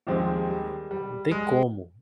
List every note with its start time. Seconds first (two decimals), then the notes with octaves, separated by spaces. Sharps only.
0.07 D#2 D#3 F3 G#3 C4 G4
0.49 G3
0.91 G3
1.31 G#3